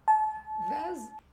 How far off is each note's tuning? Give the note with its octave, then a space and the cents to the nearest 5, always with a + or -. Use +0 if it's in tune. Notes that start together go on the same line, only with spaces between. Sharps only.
A5 -30